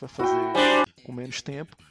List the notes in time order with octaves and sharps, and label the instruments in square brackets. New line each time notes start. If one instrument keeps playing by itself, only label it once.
[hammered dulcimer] E4 [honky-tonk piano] F#4 G5
[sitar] G3 D4 [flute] C5 [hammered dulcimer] G#5